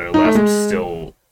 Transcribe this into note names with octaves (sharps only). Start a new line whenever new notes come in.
D#4
A3
G#3